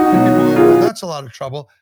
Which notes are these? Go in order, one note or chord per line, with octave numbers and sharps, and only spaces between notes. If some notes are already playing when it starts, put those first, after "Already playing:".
Already playing: D#4 F#4
B2 F#3
F4 G#4